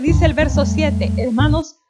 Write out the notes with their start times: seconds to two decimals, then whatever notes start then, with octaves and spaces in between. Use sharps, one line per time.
0.07 C#2 F#2 D3 D4
0.39 D#1 A#1 C3 C4
0.53 F2 G3 A3
1.40 B1 A2